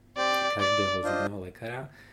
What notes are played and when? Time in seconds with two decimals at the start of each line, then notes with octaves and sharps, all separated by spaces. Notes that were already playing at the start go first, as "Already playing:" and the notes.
0.17 C4 G4 C5 D5 G5
0.60 D5
1.03 D4 F4 C5 D#5